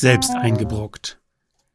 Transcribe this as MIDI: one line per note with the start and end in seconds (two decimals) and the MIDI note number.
0.04 0.24 60
0.28 0.47 59
0.47 0.60 47
0.63 0.79 39